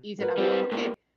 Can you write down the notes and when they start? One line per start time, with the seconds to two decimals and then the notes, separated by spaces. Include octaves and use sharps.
0.19 F#4 A#4 B4
0.38 G3 C4
0.71 G2 B2 A#3 G4